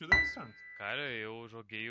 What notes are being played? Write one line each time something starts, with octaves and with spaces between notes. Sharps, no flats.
B6